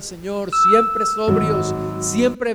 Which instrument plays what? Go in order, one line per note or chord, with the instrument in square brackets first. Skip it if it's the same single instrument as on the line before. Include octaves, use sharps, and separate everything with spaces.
[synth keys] E6
[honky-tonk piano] G#1 F#3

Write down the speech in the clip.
Señor, siempre sobrios, siempre